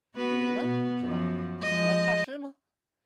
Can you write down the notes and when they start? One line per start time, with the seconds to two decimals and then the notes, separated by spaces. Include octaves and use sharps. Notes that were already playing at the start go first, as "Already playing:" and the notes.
0.15 B3 F#4 B4
0.59 B2 B3
1.00 F#2 F3
1.61 F3 G#3 D#5